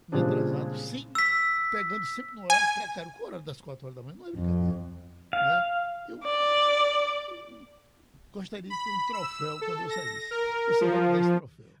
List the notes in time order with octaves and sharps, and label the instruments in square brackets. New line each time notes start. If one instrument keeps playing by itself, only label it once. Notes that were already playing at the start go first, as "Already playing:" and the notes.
[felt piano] A#2 C#3 G3 G#3 C4 D4
[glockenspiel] E6 B6
[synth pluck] G#5
[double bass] F2
[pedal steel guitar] F5
[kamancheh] D5
[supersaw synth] B5
E6
A4
A#6
A#4
F3